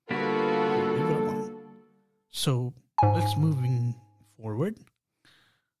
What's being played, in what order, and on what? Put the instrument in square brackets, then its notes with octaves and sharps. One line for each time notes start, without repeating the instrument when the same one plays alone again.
[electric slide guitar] D3 G3 A#3 [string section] B3 F4 F#4 [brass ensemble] A4
[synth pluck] G#2 G#5